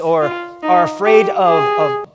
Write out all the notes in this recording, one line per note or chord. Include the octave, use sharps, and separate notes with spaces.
F4
D#4
G4
G#4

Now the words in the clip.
or are afraid of, of